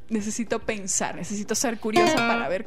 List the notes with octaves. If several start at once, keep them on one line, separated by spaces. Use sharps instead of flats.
F4
D#4
A#3